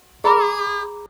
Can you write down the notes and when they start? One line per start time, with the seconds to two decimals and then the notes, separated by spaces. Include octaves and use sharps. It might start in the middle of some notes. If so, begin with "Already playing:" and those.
0.24 G#4 A#5 B5 D6